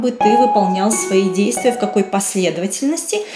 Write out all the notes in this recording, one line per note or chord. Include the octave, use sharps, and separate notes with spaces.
G#5
F#4
F#5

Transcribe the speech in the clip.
бы ты выполнял свои действия, в какой последовательности